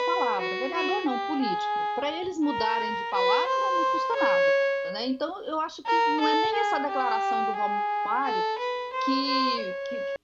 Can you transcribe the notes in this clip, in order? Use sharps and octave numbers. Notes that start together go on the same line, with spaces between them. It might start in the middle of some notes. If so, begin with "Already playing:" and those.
Already playing: B4
F#4
F#4
G4
G#4
A#4
B4
C5
C#5
A#4
A4
G#4
G4
G#4
A4
B4
C5
C5
C#5